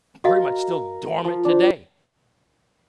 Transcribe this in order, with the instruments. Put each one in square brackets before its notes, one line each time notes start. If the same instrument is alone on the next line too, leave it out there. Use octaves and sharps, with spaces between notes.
[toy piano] F#4 D#5 F5 [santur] A#4
[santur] F3 F4
D4 C5